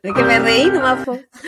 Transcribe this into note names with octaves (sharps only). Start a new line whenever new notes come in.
D#6
C3 G3 C4 G4 A#4 D6
G6
F6
F6
G6
F6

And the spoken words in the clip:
Es que me reí nomás, po.